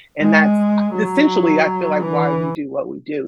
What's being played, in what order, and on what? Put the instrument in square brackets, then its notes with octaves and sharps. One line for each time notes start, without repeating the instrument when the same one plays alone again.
[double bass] G#3
F#3
E3